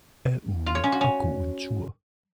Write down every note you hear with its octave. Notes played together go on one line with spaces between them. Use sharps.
F4
C#5
C#4
F#4
C#4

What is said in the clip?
er ude og gå en tur